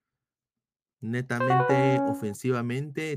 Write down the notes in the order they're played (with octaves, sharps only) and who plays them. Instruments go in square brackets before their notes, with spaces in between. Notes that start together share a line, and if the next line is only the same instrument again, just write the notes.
[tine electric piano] C5
F#4
B4
C#4